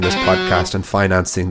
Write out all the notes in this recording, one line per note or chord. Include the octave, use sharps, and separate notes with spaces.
F3
G3
C4
F#3